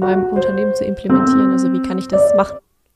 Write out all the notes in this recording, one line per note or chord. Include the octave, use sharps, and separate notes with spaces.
F#4
C5
C4
D5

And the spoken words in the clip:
meinem Unternehmen zu implementieren? Also wie kann ich das machen?